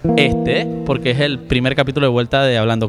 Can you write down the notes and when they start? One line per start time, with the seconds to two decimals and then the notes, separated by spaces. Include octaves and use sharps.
0.04 E3 A#3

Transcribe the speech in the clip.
este, porque es el primer capítulo de vuelta de Hablando